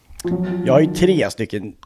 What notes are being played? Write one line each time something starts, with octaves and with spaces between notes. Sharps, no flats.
F3
F#3
F3
D#3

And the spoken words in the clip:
Jag har ju tre stycken.